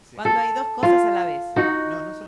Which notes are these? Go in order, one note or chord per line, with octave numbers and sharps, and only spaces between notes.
A4
F4
D#4 F#4